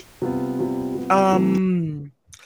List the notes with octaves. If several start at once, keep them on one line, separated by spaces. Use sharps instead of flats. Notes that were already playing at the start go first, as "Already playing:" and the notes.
C3 G3 B3 F4
C3 G3 B3 F4
C3 G3 B3 F4
C3 E3 A3 C4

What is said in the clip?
Um,